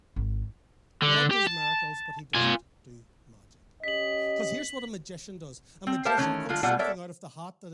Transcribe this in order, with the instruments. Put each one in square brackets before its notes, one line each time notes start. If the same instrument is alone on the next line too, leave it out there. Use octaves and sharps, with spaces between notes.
[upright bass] G#1
[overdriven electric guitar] D3
G4
A5
F4 G#5
[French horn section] C#4 G4 D#5 [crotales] B6 F#7
[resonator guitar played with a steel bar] C4
G4 A#4 C5 E5 F5 A5
D#3 E3 A3 C#4
D3 G#3 F4
B2 G3 F4 D5 F#5 G#5
A4 A#4 C#5 D5 E5